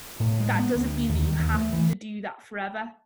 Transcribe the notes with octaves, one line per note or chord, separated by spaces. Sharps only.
A2
G#3
B3
D2
D#2
D#3
D#2
A3
E3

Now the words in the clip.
that doesn't mean that you have to do that forever.